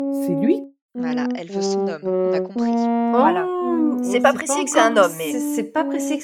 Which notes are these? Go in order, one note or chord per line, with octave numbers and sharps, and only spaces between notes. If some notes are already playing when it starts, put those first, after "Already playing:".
Already playing: C#4
B3
G3
F#3
A#3
B3
D4
D4
C#4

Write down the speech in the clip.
c'est lui. Voilà, elle veut son homme, on a compris. Voilà. Oh, C'est pas sait précisé que c'est un homme, mais- C'est- C'est pas précisé que